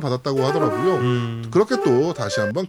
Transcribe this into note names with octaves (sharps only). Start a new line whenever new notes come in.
A4
G4
D#4
F#4
G4
A4
D5
C5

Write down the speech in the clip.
받았다고 하더라고요. 음. 그렇게 또 다시 한번